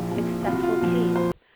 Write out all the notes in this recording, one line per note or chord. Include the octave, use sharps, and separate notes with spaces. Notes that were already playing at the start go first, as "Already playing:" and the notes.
Already playing: A#1 A#2 F3 E4
A#2 F3
C2 F4
F#4
F4
A#2 F3
C5